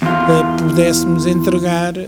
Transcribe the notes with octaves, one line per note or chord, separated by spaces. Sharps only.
E2 F4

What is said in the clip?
eh, pudéssemos entregar